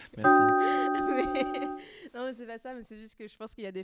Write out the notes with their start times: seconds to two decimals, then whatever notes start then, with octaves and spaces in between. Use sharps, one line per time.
0.24 D4 F#4 C#5 G5 D#6 G6